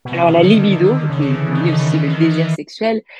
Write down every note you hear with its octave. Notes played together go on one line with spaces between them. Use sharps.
B2
C3
D#3
D3
D#3
D#3
D#3
D3
C#3
D3
E3
D#3
C#3
D#3
D#3
E3
D#3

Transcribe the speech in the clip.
Alors la libido, qu'on dit aussi le désir sexuel,